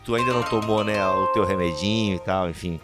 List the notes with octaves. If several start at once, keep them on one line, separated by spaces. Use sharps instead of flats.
C5
C4 D#4 A4 D5
F5
D#5
D#5
D5
C5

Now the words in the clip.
Tu ainda não tomou, né, o teu remedinho e tal, enfim.